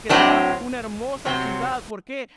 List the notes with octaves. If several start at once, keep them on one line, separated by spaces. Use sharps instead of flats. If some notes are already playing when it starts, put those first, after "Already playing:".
A2 F#3 C4 D4
C3 F#3 C4